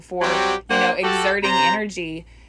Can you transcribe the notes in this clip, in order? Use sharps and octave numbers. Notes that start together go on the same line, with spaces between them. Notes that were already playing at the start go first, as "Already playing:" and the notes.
F#3 G3 C4 F#4 G4
A#3 D4 C5 F#5 G5
F#4 G4 A4
C3 C5 A#5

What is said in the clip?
for you know exerting energy.